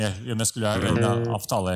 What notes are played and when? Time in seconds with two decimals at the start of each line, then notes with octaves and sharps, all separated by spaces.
0.75 F#2
0.82 G2
0.89 E2
0.96 A#2